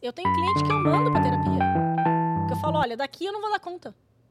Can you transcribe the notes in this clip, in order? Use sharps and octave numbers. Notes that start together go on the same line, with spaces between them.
F#2 B5
C6
D3
D6
D3
C6
F#2 A5
F#2
G5
E3
G5
E3 A5
G2
E3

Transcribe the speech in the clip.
Eu tenho cliente que eu mando para terapia. Que eu falo, olha, daqui eu não vou dar conta.